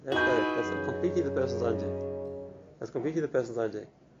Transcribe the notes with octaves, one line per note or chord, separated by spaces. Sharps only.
D#4 E4 F#4 G#4 B4 G6
F#2 C#3